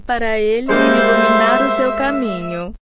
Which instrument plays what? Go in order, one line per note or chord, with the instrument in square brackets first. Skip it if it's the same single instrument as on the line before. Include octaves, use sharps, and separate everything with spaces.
[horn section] G3 C5 [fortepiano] G#3 A#3 [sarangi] E5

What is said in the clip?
para ele e iluminar o seu caminho.